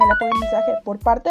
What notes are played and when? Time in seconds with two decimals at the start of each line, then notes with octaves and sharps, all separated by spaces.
0.01 B5
0.11 F#6
0.21 F5
0.32 C#6
0.42 E5